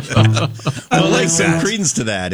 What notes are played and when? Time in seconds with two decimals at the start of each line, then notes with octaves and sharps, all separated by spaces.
0.16 A2
0.93 E3 F#5